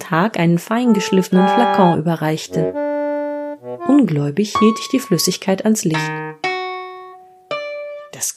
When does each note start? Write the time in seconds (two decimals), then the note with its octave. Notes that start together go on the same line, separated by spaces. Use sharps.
0.86 A4
1.35 G3 G#5
2.48 F#2
2.73 D4
3.59 B2
3.79 F4
4.55 C#6
5.94 D#3
6.44 F#4
7.51 D5